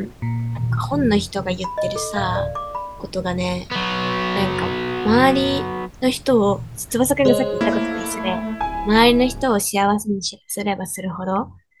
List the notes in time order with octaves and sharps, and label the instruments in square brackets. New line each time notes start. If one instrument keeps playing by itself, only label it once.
[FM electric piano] A#2
[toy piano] B5
D#5
A4
F5
D5
D6
B5
[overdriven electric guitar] F#3 B3
[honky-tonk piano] G#3 [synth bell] C5 C#5 D#5
[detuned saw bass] A3 [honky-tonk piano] A#3 [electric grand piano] E4
[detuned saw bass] D1 [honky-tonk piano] G#5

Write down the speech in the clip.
なんか本の人が言ってるさ、ことがね、なんか周りの人を、翼くんがさっき言ったことと一緒で、周りの人を幸せにしすればするほど、